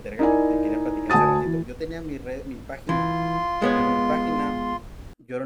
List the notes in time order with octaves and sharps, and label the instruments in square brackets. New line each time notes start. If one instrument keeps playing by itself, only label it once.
[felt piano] D#4 E4 A#4 D5 G#5
D2 G#5 A5 D#6 A6
E3
[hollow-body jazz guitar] E3 [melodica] F4 C6
[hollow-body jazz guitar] G#3 B3 C#5